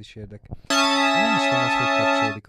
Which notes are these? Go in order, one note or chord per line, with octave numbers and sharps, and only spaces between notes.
C#4 E5 A5 D#6